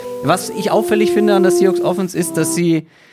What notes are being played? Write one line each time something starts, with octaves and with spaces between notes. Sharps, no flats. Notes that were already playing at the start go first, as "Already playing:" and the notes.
Already playing: B2 G3 B3 B4
A4
F4
C3 E3 G3 E4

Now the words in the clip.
Was ich auffällig finde an der Seahawks Offense ist, dass sie